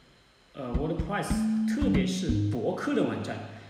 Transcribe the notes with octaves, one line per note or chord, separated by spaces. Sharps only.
C4
E3
A3
G2
F#3
G#2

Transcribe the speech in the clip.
呃，WordPress，特别是博客的网站，